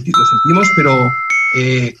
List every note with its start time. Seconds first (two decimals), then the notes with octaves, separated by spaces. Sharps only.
0.14 E6
0.63 C7
1.30 C#7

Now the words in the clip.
lo sentimos, pero eh,